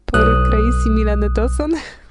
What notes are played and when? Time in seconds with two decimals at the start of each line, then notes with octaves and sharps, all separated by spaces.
0.14 B1 D#6 F#6